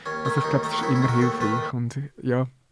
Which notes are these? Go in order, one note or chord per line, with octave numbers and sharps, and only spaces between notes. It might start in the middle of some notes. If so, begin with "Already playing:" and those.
D#2 C#4
D#3 A3 C#4
D#2 D#4
D#3 A3
F#4
D#2 E4
E4
D#3 A3
F#4
D#2 A4
D#3 A3 B4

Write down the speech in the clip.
Also ich glaube, das ist immer hilfreich und ja,